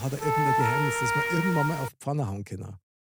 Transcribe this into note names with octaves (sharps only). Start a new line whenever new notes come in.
A4
A#4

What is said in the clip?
hat er irgendein Geheimnis, das man irgendwann mal auf Pfanne hauen können.